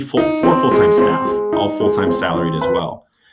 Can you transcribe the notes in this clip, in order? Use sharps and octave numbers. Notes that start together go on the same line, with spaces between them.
D#4
C4
G#3
C4
G#3
D#4
G#3
C4
C4
B4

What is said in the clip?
full four full-time staff all full-time salaried as well